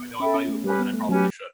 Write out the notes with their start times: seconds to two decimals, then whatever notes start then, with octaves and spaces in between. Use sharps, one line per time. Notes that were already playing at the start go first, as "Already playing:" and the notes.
Already playing: B3
0.20 C#4 A4 E5 G5 B5
0.34 C#4
0.49 A3
0.64 G3 C#4 G4 B4
0.79 B3
0.93 A3
1.08 F#3 C#4 G4 B4